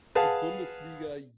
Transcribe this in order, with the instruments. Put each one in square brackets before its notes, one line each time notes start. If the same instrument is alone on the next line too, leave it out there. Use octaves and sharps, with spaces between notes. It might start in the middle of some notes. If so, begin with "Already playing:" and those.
[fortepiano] G#4 B4 F5 F#5 A5